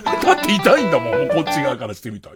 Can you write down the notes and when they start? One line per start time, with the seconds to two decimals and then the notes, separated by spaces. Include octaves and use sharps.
0.06 E4 A5
0.24 D4 G5
0.38 D4
0.43 E4
0.59 G4
0.77 E4 B4
1.13 B4
1.30 D5
1.47 D4 G5